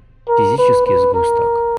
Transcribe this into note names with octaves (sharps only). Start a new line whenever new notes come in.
A#4
B4
B4
A#4